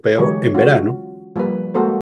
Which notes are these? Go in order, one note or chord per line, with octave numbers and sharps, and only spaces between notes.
D3 E3 F#3 G#3 G4 C#5
C#4 F4 F#4
F3 G3 A#3 A#4 B4
G#3 A#3 F#4 A4 A#4 C5